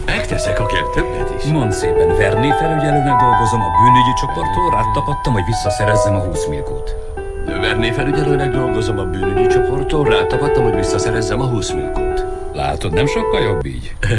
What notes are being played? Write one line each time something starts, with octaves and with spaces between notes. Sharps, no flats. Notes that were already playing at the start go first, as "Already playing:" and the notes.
Already playing: F#4
D#5
E5
C5
B4
F#4
G4
E4
F#4
G4
A4
A4
G4
E5
A5
G5
E5
E5
F#5
B5
A5
G5
A5
A5
B5
A5
G5
A5
B5
A5
G5
A5
G5
F#5
D#5
B4
C5
A4
G4
E4
F#4
E4
F#4
G4
F#4
F#4
E4
F#4
G4
F#4
G4
A4
F#4
G4
A4
F#4
E4
F#4
E4
E4
F#4
E4
F#4
G4
A4
B4
A4
F#4